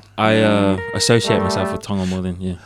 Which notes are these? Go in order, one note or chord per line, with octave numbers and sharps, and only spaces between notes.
F#3 D4
A#4
G3 A3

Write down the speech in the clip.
I uh, associate myself with Tonga more than yeah.